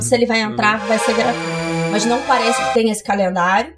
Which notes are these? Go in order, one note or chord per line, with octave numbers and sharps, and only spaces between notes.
A#4 C5 D5 G#5
E3 D7
G#5 A5 G#6
C5 E5 G5 D#6